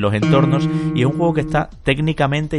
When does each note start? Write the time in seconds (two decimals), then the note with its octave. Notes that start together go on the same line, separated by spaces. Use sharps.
0.22 D#3 E3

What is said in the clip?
los entornos, y es un juego que está técnicamente